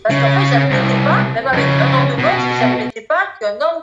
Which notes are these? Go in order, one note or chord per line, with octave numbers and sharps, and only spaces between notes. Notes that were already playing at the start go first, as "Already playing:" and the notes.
C#3
C2
F2 C#3
B2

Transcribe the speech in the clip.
Parce qu'en fait j'admettais pas même avec un an de boxe j'admettais pas qu'un homme